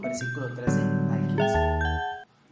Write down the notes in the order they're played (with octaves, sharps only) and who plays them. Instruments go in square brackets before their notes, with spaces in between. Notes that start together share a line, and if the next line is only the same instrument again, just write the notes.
[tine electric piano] B3 E5 C#7
[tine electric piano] B2 [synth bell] G6
[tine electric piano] A2 G3 B3 [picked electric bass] D3 F#3
[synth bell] G#4 E5 G5
[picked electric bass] D#2 [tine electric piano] A5 A6
[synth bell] F#5 G6